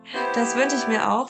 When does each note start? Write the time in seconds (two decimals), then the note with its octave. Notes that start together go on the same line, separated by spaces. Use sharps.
0.13 B3 E4 G4 C5
0.80 D5